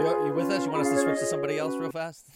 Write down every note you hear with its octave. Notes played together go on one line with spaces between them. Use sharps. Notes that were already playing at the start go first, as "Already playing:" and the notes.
Already playing: F4 G#4 B4
C#4 F4 B4
A#5
C#4 F4 G#4 B5
F5
C#5
D#5
F4 G#4 C#5
C#4 F#4 B4